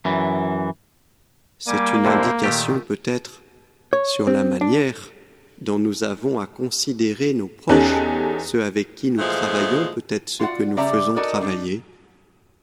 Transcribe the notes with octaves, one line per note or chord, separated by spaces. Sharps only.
F#2 E3
G3 A#3 G#5 D6
C2 F2 D3 E4 C5
A#2 D#3 A3 G4
C#5
C4
D4
E2 C#4 D#4 G4 A4 F#6
A#2 E3 F3 G#3 A3
F4 F#4 D5 D#5 F#5
C#3 G3 D5 E5 A#5
D#4 F#4 A4 A#4 D5 D#5
D4 D#4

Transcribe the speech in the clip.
C'est une indication peut-être sur la manière dont nous avons à considérer nos proches, ceux avec qui nous travaillons, peut-être ceux que nous faisons travailler,